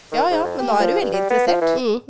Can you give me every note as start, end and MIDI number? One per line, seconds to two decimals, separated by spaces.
0.11 0.24 51
0.30 0.40 44
0.44 0.58 41
0.60 0.77 67
0.80 0.98 53
1.01 1.12 43
1.13 1.27 55
1.30 1.46 59
1.47 1.59 53
1.61 1.75 52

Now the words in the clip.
Ja ja, men da er du veldig interessert Mm.